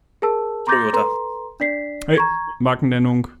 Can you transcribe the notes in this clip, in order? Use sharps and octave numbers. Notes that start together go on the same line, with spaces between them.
G#4 A#4 A5 E6
A#5 C6 D6 G6 A6 A#6
A4 B4 A#5 C6
D4 D5 B6 C7
A#5 C#6 G#6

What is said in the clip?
Toyota. Hey, Markennennung.